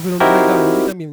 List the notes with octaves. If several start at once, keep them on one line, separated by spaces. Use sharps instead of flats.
C4 D#4 E4 F#4 G4 A#4